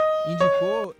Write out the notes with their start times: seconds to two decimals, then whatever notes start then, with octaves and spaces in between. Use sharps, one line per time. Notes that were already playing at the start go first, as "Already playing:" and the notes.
Already playing: D#5
0.40 C#5